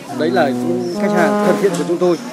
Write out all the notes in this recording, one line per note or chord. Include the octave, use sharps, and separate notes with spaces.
B2
G#3
F3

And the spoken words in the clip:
Đấy là những khách hàng thân thiện của chúng tôi.